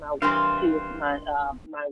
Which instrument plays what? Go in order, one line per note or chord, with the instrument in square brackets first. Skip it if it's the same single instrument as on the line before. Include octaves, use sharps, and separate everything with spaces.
[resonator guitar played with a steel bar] E3 G3 C4 [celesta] D4 A#4 C6 [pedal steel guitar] C5 F5